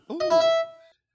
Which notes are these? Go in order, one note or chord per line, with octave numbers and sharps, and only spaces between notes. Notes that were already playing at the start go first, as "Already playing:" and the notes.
D#5
E4
E5